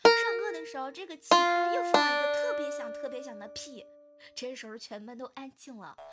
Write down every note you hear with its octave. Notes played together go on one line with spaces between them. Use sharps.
A#4
F4
D4